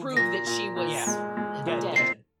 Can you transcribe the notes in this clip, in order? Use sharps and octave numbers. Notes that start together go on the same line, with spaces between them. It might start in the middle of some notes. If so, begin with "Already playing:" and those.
A#2 A#6
A#2
A#2
G#3
G#3
A#2
C4 C7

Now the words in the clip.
prove that she was Yeah. dead, dead. dead.